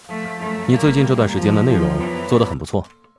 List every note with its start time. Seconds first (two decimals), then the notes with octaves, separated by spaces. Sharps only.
0.09 F3 A3
0.24 F3
0.40 F#2 A3
0.56 F#2
0.71 C2 A#3
0.88 C2
1.04 G3
1.19 C2
1.35 D3 F3
1.51 F2
1.67 F2 F3
1.83 F#3
1.99 E3 B3
2.15 B3
2.30 F#3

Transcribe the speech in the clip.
你最近这段时间的内容做得很不错，